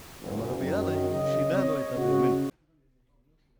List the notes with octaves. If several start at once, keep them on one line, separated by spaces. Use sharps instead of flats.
F#1 E2
F#2 D#3
C#3 D#5
C4 C#5 D#5
C#3 F#4